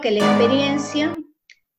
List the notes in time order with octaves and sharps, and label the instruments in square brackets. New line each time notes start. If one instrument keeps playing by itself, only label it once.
[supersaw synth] G#2 D#3 G#3 B3 D5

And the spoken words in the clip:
que la experiencia